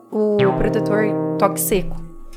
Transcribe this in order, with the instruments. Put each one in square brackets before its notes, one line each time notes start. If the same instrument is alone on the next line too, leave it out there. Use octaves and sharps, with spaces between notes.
[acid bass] C3 [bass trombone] D#3 [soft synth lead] E3